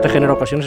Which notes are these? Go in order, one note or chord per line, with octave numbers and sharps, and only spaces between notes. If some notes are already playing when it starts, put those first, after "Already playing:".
Already playing: A2 F3 A3 C#5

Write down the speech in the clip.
te genera ocasiones,